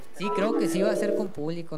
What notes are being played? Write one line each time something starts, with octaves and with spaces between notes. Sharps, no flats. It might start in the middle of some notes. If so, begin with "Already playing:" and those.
G#4 B5 E6
C#4 D4 E4 G#4 A#4
E4
F4 F#4 B4 C5 D5 D#5
D#4 F4 G#4 A#4 D5 D#5
F#4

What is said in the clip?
Sí, creo que sí va a ser con público.